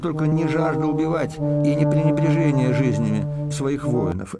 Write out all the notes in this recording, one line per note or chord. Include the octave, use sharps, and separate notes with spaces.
D#3
D3
D3
D#3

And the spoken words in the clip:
только не жажда убивать и не пренебрежение жизнями своих воинов.